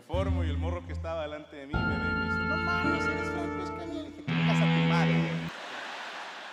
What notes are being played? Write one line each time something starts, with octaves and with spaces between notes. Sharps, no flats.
E2 C4
A1 F2 B3 A4 F6
D4 E4 A#4
E2